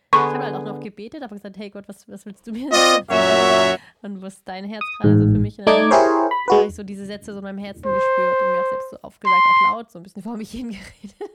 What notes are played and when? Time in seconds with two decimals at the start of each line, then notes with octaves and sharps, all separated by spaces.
0.13 D3 B3 G#4 C#6
2.72 C4 F4 D5 D#5
3.10 F#2 A#2 F#4 C#5 E5
4.81 D#6
5.04 A1 G#2
5.67 A3 D#4 D5 D6 G#6
5.91 E4 G4 G#4 A#4 C5 C#5
6.31 B5
6.48 G#3 F#4 B4
7.86 C5
9.26 C6